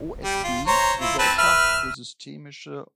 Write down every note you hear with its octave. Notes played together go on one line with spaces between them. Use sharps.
G3 G5
F4
C5 C#5 A#5
E4 F4
C4 B4 A5
B4 E5 F6